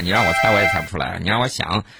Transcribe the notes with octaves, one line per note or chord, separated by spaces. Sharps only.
E5 G5 C7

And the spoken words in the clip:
你让我猜，我也猜不出来；你让我想，